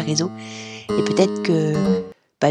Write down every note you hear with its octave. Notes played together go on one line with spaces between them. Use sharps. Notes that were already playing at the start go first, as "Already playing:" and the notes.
Already playing: A2
G#2
G2
F#2